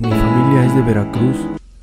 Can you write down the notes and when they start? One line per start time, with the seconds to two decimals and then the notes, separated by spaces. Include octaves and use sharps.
0.04 F#4
0.10 A2 E3 G#3 C#4 E4
0.62 A2 E3 G#3
1.14 E2 D#3 G#3 B3